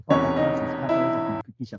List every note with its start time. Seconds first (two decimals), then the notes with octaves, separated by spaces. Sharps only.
0.10 E1 E2 C3 E3 C#4 C#5
0.36 D#4 D#5
0.89 E4 E5